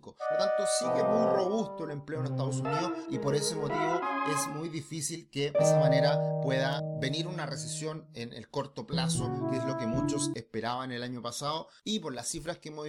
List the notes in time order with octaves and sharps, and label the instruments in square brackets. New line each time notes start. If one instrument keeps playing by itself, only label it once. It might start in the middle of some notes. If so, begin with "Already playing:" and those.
[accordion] D5 D#5 F#5
A2 C3 F3 B3 G4 D#5
G3
[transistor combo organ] C3
A#4 E5 F5 A5 E6
E4
G#3 A#4
F4 F#4 E5 F5 B5
C#4 G#5 C6 D#6
[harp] D#3 D5
[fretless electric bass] E3
[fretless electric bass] A#2 C#3 [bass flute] F#4
[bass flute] E4
[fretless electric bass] C#3 C4 D4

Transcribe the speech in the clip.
Por lo tanto, sigue muy robusto el empleo en Estados Unidos y por ese motivo es muy difícil que de esa manera pueda venir una recesión en el corto plazo, que es lo que muchos esperaban el año pasado, y por las cifras que hemos